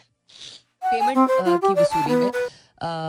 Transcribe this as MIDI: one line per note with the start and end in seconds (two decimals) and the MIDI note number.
0.83 0.96 78
1.00 1.09 80
1.15 1.26 60
1.28 1.40 72
1.45 1.56 65
1.62 1.73 67
1.75 1.86 74
1.91 2.08 81
2.08 2.28 59
2.33 2.44 71